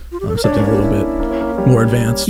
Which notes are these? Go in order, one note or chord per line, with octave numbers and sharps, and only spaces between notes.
F4
G4
A4
A#4
D4 C#5
C#4 D5
A#3
C#4 C#5
G4
E4
A#3
C#4
A#3
A#4
G3 C#5